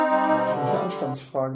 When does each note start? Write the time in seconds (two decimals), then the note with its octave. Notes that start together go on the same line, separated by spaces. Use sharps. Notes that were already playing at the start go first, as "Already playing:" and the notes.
Already playing: C4 D#4
0.09 G3
0.28 B2
0.47 D3
0.67 G3
0.85 D3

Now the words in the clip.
Das ist für mich eine Anstandsfrage.